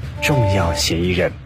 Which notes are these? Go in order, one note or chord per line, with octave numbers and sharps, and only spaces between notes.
D4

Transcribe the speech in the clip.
重要嫌疑人。